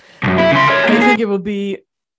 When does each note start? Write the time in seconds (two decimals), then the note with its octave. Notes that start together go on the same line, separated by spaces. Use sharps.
0.23 B1 F#2
0.38 E4
0.52 C#3 C6
0.68 A#4 C#5
0.89 E2 A#3
1.02 G#4